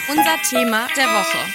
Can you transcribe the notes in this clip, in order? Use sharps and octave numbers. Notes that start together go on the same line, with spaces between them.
G#5
E5
E4 D#6